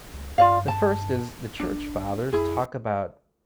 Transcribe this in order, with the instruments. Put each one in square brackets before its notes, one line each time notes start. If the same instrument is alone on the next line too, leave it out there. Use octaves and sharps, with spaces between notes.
[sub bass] C#2
[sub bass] G2 [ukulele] F4 D5 F5
[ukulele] A5
[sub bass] G#1 [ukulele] D4
[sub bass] F2 [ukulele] E4 G#4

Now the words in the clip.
The first is the church fathers talk about